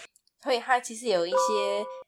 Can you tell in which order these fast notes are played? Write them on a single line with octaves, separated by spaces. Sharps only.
C5 B5 D6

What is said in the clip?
所以他其实有一些